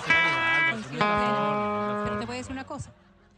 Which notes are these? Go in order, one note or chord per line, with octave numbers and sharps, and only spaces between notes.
E4
G#3